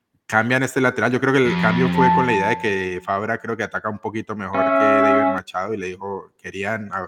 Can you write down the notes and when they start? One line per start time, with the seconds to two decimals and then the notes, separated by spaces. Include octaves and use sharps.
1.45 F2
1.96 A5
4.54 C#4 E5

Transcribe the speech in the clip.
cambia en este lateral. Yo creo que el cambio fue con la idea de que Fabra creo que ataca un poquito mejor que David Machado y le dijo, querían